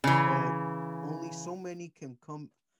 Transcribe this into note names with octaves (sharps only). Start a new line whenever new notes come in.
C#3 E3